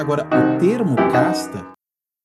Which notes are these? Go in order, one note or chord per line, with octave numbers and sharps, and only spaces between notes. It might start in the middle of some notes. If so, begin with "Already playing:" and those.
Already playing: D#2 D#3
C2 C3 D#3 D#4 F#4
F#2 E3 E4 G4
D#4 F#4